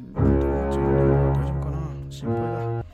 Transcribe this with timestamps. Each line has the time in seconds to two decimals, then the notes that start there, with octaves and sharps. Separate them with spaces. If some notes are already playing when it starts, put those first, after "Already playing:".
0.16 C#2
2.22 A#2